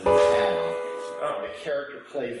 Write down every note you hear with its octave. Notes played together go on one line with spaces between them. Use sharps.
G#4 B4 D5